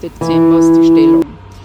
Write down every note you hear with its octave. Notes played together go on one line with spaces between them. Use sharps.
E3